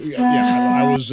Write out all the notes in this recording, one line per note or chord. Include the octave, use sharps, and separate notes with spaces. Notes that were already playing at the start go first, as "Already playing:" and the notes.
B3